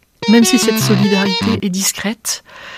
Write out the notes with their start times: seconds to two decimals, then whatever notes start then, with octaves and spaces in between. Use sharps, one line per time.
0.23 A#4
0.42 F#4
0.62 A3
0.80 C2
1.04 A4
1.26 A#4
1.41 G2